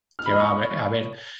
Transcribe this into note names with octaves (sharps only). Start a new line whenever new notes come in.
F6
B5
D#5
C#6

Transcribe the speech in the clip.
que va a ver